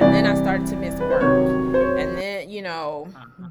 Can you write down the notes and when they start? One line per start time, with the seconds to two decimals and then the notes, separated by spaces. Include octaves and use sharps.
0.01 C3 E3 G3 D5
1.00 B4
1.10 C5
1.21 C3 D#3 F#3 C#5
1.74 C5
1.81 C#5